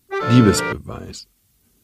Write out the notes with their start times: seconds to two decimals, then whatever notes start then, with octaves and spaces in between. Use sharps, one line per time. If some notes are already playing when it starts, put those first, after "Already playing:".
0.11 G4
0.20 D2 D3 F3 F4 A4
0.56 G4 A#4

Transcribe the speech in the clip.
Liebesbeweis?